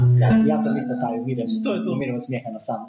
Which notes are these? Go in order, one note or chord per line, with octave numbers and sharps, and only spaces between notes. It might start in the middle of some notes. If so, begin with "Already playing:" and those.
Already playing: B2
A3
B3
A3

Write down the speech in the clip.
Ja, ja sam isto taj, umirem, Što je to? umirem od smijeha na sam.